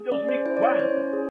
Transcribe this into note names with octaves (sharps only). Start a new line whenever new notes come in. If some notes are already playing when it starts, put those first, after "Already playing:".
Already playing: G#4
C#4 D5
C5
E4 C5
D5
C#5
C#4 C5
G#4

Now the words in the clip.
Deus, me guarda